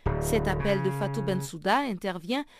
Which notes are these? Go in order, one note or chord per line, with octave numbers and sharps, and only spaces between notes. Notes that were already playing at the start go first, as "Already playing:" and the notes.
D1
C#3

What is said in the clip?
Cet appel de Fatou Bensouda intervient